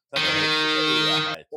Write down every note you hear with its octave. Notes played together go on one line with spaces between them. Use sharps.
D#3